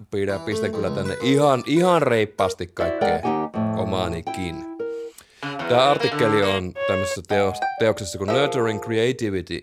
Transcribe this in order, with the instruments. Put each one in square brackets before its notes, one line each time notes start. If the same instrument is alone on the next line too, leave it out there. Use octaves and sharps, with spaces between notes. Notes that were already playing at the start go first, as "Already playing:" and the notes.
[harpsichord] E3
A3
F2
C#2
B4
A#2
D5
B4
A#4
[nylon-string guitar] E4 F#4 C5 D5 E5
E2 G#3 A#4 D5 F#5 G5
D#2 D#4 G4 F#5 G#5
F2 A2
E4 G5
A#4
[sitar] C#3
E2
E3
A#3
D3
A#3
[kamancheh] C#5
[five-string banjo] G#3 [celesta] F#5
[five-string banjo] G5
[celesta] D5
[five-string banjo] F3 E5 [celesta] G#4 A#4